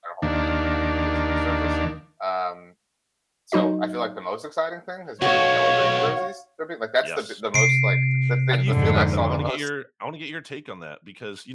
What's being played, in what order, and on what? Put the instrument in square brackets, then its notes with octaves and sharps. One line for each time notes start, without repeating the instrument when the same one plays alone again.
[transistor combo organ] D#2 D#3 A#3 D4
[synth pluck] F#3 D#4 F#4 D#5
[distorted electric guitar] B1 [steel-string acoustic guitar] F#4 [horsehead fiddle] C#5 [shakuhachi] F5
[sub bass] C3 [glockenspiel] C7 D7
[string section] F2 G#2 D3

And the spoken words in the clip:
or hold in, like at least on the surface. Um, so I feel like the most exciting thing has been the Kelly Green jerseys. Like that's yes. the, the most like the thing. How do you feel about that? I want to get your I want to get your take on that because you